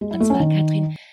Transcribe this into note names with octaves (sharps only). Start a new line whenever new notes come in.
G#3
E4
A3
C#4
D#3